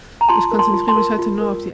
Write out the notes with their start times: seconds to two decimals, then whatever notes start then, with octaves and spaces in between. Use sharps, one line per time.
0.21 A#5
0.29 F4 A5 C6
0.52 A#4
0.59 A5 C6
0.74 F4
0.88 A5 C6
0.97 A#4
1.19 F4
1.41 A#4